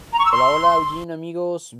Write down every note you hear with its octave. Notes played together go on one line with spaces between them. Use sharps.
A#5
C#6
E6
C6